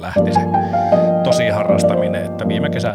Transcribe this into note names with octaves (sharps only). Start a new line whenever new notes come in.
G2 F3 A#3 D5
G#5
G5
F5
G2 F3 A#3 D#5
D#5
G2 F3 A#3 D5
D5
C5
G2 F3 A#3